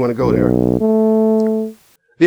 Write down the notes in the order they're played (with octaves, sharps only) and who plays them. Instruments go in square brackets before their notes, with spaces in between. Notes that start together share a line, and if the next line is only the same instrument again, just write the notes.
[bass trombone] B1
A3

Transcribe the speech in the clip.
want to go there. The